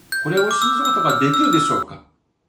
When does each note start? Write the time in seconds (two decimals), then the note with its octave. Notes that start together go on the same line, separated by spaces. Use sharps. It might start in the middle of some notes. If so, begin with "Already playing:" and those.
0.12 G6
0.37 F6
0.51 D6
0.62 E6
0.85 E6
1.10 F6
1.34 E6
1.44 F6
1.53 E6